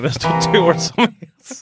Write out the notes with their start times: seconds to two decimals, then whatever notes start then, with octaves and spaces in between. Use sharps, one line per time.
0.24 C3 E3 G3 A#3 A#5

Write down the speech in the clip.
Det står Tor som,